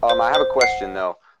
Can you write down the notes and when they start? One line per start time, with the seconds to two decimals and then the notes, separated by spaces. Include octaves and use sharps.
0.10 C5
0.35 C5
0.61 F#5 C7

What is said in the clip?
Um, I have a question though.